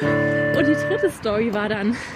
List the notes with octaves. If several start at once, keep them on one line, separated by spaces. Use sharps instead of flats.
A2 D3 D5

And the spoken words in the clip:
Und die dritte Story war dann